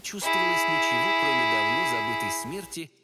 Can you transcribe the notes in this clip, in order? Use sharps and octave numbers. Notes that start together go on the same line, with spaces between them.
E4 G#4